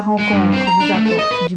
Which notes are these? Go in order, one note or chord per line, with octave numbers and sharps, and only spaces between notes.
G#3
G2
C4
A#5
D4
A3
A4
D#5
B4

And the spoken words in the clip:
rencontre vous apporte du